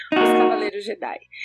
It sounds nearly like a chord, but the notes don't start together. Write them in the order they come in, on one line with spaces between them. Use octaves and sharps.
D#4 F#4 A#3